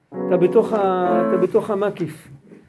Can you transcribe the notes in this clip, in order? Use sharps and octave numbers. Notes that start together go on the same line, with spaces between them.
C#3 F#3 B3
A3 C4 E4 A4 C#5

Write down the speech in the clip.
אתה בתוך, ה, אתה בתוך המקיף,